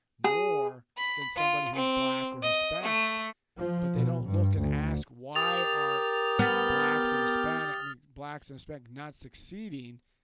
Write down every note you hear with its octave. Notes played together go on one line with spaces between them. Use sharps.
G#4
B5
F4
C4
D#5
A3
F3
B2
G2
D2
G4 A#4 D#6 A6 F7
B3 F6 A6